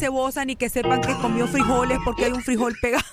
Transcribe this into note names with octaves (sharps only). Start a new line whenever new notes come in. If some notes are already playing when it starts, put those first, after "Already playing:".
F2 B2 D#4 F4 A#4 G5
D3 D#3 F3 C4 C#4
F#1 G#5 A#5 C#6 E6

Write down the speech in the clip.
cebosa, ni que sepan que comió frijoles porque hay un frijol pegado.